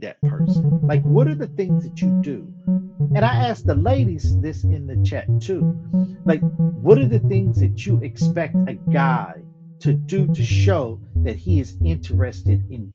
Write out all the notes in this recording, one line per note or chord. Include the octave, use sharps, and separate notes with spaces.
D3
E3
F#3
E3
D3
E3
D3
C#3
D3
E3
F#3
F#3
D3
C#3
B2
A#2
F#2
F#2
G2
A#2
E2
F#2
F#2
G2
A#2
E3
F#3
F#3
E3
E3
D3
B2
A#2
B2
A#2
A#2
G2
A#2
E3
F#3
E3
D3
D3
E3
A#2
G2
E2
F#2
E2
F#2
G2